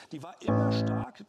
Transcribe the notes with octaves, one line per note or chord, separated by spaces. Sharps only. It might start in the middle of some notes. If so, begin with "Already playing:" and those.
A1